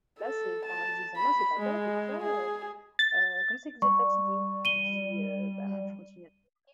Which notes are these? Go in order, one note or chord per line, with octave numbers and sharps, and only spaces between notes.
A4
A5
B5
G#3
G#4
A6
G3 C#6
D#7 G7